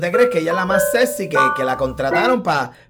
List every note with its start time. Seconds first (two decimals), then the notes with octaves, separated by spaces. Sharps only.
0.14 B4
0.51 C6
0.70 C#5 D5
1.35 C5 A5 C#6 D6
2.11 F4 C5 F#5 G5 B5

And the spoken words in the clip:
te crees que ella es la más sexy, que, que la contrataron para